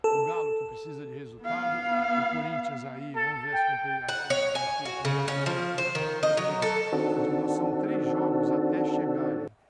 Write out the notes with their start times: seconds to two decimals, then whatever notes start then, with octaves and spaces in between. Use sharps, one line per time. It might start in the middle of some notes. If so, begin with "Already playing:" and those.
0.04 A4
1.42 B3 F5
3.15 A4
3.53 G5
4.09 F#5
4.30 C#5
4.55 G#5
4.85 F#4
5.05 C#3
5.28 C#4
5.46 F3
5.78 C5
5.95 D#3
6.23 D#5
6.37 F#3
6.62 A4
6.93 D#3 C4 D4 F#4 A4